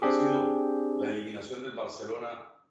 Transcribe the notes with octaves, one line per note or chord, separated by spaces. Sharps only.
C4 D4 G4 G#4